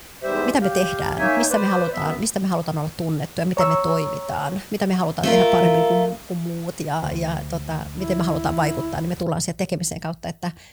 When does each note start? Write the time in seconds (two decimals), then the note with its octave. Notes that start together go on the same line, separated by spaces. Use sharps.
0.23 E2 G#2 G3 G4 C5 E5
0.61 G4 F5
1.18 A#3 D#4 C#5 E5 G#5
1.50 B4 C5 D5
1.92 F#2 B3 E5
3.57 C#5 A#5 C#6 E6
5.23 A3 F4 A#4
7.02 D2
7.97 E4